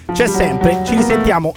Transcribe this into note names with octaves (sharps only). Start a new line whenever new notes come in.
F3
G3
F#3
F#3
B3
A#3
A3